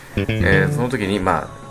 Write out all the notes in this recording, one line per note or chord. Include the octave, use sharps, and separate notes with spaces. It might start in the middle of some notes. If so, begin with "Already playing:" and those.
G2
A2
F2
D3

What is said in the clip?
えーその時に、まあ